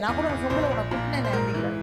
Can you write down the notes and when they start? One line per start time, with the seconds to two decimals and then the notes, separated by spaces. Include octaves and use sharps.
0.08 E2
0.29 E2
0.50 A#1 C5
0.71 A#1
0.91 A#2
1.13 A#1
1.24 C5
1.33 G#2 A#4
1.54 E3